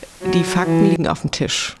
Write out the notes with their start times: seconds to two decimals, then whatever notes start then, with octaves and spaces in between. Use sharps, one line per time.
0.23 F#3
0.64 E3